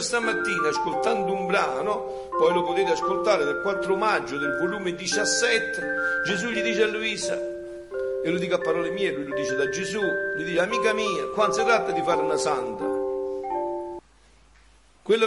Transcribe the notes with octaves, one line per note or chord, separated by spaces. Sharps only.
D4 F4 A4 G6
F6
D6
A5
G4 C5 G5
G4 C5
F4 C5 C6
A5
G5
A5
F4 C5 D6
F6
F4 D5
F6
F4 D5 G6
D4 A4 C5 G6
G6
D4 A4 C5 A6
G6
F6
G6
F4 D5
F4 D5
G4 C5
G4 C5 A6
G4 D5 A6
G6
A6
A6
G4 D5 G6
G4 C5 C6
D6
G4 C5 D6
G5
F5
G5
D4 G4 C5 A5
D4 G4 C5
G5
F4 D5 A5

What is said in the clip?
stamattina, ascoltando un brano, poi lo potete ascoltare del 4 maggio del volume 17, Gesù gli dice a Luisa, io lo dico a parole mie, lui lo dice da Gesù, gli dice amica mia, qua non si tratta di fare una santa, quello